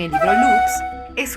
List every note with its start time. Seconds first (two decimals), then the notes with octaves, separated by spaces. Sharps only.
0.13 G5
0.20 E5
0.27 F#5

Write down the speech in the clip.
el libro Loops, es